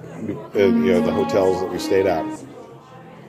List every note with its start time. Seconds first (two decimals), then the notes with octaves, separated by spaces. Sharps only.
0.53 A#3
0.95 C#4
1.77 D#4